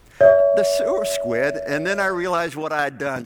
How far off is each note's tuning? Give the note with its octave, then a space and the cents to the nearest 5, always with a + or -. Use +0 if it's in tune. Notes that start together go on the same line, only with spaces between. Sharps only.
C#5 +30 E5 +0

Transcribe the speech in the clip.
The sewer squid, and then I realized what I had done.